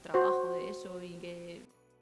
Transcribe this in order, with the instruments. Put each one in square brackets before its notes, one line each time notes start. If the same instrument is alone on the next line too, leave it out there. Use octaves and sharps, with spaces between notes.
[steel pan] F#4 C5